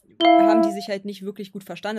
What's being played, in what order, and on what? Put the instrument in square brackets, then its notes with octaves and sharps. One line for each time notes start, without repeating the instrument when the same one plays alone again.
[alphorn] E4 [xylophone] F5 G7